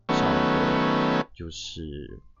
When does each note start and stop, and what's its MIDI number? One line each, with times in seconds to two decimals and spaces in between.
0.09 1.21 51
0.09 1.21 54
0.09 1.21 57
0.09 1.21 59
0.09 1.21 61